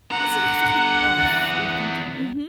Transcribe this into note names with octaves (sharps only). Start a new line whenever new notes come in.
D3 F#5 A#5
E3 D5